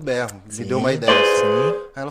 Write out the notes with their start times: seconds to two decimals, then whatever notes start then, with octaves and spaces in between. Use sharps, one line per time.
1.08 G#4 B4 C5 D5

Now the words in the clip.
berro. Sim, Me deu uma ideia assim. Sim. Aí ela